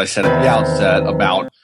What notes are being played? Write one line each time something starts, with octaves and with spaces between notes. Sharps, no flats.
E2 C3 D#3 B4